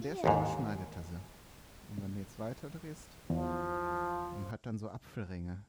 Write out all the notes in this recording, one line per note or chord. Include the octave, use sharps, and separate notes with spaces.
A1 D#2 G#2
E2 F3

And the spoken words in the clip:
der Stelle schneidet er sie. Und wenn du jetzt weiter drehst und hat dann so Apfelringe.